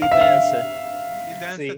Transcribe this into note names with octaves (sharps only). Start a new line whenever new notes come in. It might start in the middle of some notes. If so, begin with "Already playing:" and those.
F5
E5
F5